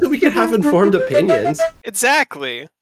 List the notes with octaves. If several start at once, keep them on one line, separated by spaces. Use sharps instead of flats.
D4
F4
E4
D4
E4
C5
D5
E5
F5
E5